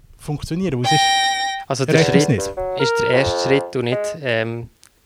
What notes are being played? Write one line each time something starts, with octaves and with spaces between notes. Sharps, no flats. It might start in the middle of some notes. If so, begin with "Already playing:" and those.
G5 A#6
E2
G2
F#3
A#4
F2
G#3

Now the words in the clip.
funktionieren. Ist, also der Schritt ist der erste Schritt und nicht ähm,